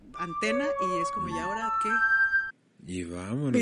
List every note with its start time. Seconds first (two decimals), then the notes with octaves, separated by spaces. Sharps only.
0.13 D6
0.44 C#5
0.74 C#6
1.30 A5
1.59 E6
1.86 G6